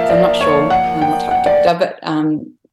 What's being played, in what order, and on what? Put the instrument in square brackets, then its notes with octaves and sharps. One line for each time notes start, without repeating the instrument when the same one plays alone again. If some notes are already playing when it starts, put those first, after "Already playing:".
Already playing: [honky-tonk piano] F3 A#3 [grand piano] E5 F5
[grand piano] D5
C#5
F#5
G5
F#5
D5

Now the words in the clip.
So I'm not sure um, what type of doctor, but um,